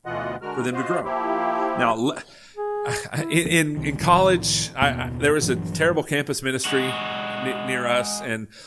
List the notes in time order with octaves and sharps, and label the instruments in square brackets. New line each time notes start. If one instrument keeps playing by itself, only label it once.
[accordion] D2 B2 E3 F4 D#5 F#5
D3 G#3 F#4 A#4 F6
F4 F#4 C5 D#5 F5
F3 A#3 E4 G4
[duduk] G#4
E4
[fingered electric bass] C2 C3 D#3
C2 A2 D#3 F3
F#1 D#2 B2 B3
A#1 G2 E3 F#3
[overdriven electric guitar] G#3 F#4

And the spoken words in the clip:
For them to grow. Now, in, in, in college, I, I, there was a terrible campus ministry near us, and